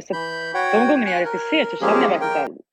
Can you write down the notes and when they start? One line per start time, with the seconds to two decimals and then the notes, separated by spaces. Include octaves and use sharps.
0.13 E3 B5 G6
0.54 F#4 C#5 F#5 G5
1.07 G#5 F#6
1.25 A#4
1.81 F3 G#3 A#3 C#4 G4 G#4
2.21 A#4 G5